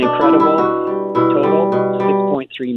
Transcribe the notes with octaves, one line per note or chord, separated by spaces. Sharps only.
B2 D4
E4
G3
E4
B2 F#4
G3
B2 E4
G3
B2
G3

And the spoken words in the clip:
incredible total of $6.3